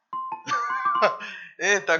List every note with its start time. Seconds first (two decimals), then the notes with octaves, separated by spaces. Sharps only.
0.13 C6
0.32 A5
0.51 D6
0.70 C6
0.85 D6
0.95 C6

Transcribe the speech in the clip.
Eita